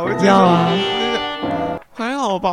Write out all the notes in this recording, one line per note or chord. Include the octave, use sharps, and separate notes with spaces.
C2 B3 E4 A5 D#6 A#6
B2 F3 A3 A#4 F#5
D4 G4
E2 G2 C#4 D#5 F5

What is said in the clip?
我要啊，我就想还好吧。